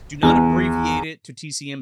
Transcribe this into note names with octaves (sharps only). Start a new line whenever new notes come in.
E2